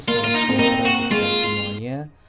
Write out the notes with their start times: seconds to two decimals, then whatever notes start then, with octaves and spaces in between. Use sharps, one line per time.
0.08 A#3 F4
0.24 F4
0.34 D#4
0.49 C4
0.59 A#3 D#4
0.86 F#4
1.11 G#3 F4